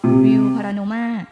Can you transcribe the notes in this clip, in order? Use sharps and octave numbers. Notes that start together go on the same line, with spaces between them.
C3